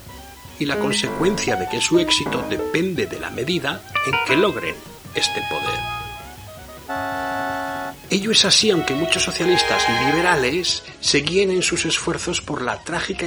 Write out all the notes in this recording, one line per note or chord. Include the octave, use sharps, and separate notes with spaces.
G#3
B6
G1
F#5
A5
D#4
B5
G#1
D#4
A4
D5
A#4 B4 F#5
D4 E4 B4 C5
C5
G#5
A#1 D#6
C#4 E5 F#5 A5
F#4 E5
G#4 A#4 D#5 G5 G#5 C6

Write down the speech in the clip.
Y la consecuencia de que su éxito depende de la medida en que logren este poder. Ello es así aunque muchos socialistas liberales se guíen en sus esfuerzos por la trágica